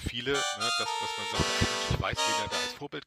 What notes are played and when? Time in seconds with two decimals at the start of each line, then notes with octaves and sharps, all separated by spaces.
0.34 D5 F#5 G5
0.61 F5 D#6 F6
0.86 A4 A#4
1.34 G3 A3 B3
2.17 C#4 A#4 D#5
2.52 B3 A5